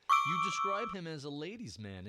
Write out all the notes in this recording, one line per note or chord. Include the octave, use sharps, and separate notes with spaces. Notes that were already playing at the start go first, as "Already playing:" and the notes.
C#6 D6 E6 D7